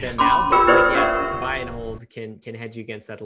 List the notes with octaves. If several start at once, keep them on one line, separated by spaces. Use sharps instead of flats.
C#4 B5 C6 D6
F4 G4 A#4 G5 E6
E4 G4 B4 C5 D5 D#6
C#4 A#4 E5 F#5 C#6